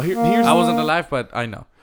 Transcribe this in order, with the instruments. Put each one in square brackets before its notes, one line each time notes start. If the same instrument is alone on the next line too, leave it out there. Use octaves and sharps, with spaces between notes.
[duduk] A#3